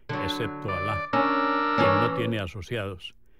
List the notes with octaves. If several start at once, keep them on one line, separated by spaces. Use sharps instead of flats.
D3 F#3
D5
C#4 D4 A#4 E6
E3 C#4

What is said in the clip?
excepto Alá, quien no tiene asociados,